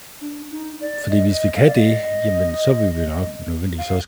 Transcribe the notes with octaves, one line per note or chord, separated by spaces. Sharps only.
D4
D#4
D5
D#5
D#5
F5
D5
D#5
F5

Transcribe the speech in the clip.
Fordi hvis vi kan det, jamen så vil vi nok nødvendigvis også